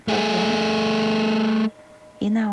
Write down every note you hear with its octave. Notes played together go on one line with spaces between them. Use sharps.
A3 G#4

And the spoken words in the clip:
pavão. E na